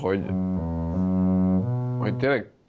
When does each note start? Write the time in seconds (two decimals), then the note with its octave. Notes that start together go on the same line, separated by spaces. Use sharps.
0.22 F#2
0.57 E2
0.93 F#2
1.63 B2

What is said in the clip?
hogy, hogy tényleg